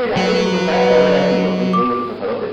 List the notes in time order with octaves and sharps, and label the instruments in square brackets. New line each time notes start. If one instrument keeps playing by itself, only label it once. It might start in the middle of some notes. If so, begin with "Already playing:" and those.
[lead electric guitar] F#3 [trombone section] B4
[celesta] D#5
D6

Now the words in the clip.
él, la fe tiene un carácter relativo, que digo que un